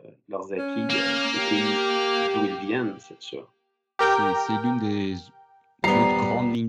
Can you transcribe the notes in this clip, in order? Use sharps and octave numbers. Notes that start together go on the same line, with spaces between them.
C#4
A#3
G4
G4 A#4 G5
D#1 G3 B3 C5 D5 A#5 C7